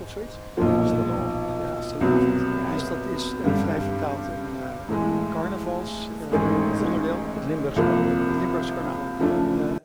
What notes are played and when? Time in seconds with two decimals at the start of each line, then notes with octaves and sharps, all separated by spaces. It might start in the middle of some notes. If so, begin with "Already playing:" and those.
Already playing: G#2
0.57 B1 A#2 F3
2.01 C2 B2 F#3
3.44 G2 D3 G3
4.89 A2 E3 G#3
6.31 A1 G#2 D#3 G#3
7.76 C2 C3 F3 A#3
9.19 C#3 F3 A3 D4